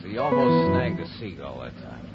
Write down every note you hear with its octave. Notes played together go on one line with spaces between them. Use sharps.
C#5
B3 B4
E3
F#2